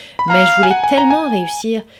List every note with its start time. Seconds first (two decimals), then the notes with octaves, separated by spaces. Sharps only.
0.19 B5
0.30 F5 A#5
0.63 G#5
0.71 F#5
0.84 G#5
0.98 A#5
1.10 G#5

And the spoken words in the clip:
Mais je voulais tellement réussir.